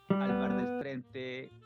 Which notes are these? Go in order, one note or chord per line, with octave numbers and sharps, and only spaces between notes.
G3
B3
B3